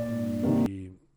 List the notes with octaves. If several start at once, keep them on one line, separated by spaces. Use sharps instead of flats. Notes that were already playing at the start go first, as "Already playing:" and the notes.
Already playing: A#2 D5
C3 D#3 A#3